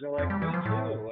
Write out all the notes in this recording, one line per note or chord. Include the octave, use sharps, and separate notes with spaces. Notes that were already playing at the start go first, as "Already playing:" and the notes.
F2
G3
E3
F3
A2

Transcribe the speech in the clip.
They're like me too.